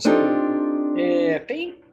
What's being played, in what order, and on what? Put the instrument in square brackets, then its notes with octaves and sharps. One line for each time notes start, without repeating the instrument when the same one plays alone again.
[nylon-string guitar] C4 D4 D#4 F4 G4 A4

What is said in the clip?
sem dúvida. É, tem,